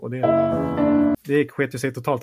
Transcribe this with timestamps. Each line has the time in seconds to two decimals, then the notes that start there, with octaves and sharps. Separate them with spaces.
0.23 F#1 E4
0.51 E2 C#3
0.77 F#1 D4